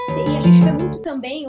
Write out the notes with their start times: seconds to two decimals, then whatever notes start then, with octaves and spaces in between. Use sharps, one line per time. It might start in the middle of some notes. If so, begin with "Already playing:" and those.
Already playing: B4
0.08 D#2
0.26 D2
0.44 F3
0.61 D2
0.79 D2